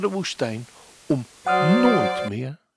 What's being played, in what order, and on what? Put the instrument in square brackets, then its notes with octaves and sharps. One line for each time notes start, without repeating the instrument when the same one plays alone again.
[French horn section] F#3 [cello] C5 [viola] D5 [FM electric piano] F#5 D#6 F6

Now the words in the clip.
de woestijn om nooit meer